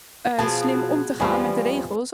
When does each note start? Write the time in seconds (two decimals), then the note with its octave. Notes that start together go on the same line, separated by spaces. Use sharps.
0.39 B2 F3 B3 G#4 A5
1.20 E2 F3 G3 C4 G#5 B5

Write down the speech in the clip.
uh, slim om te gaan met de regels.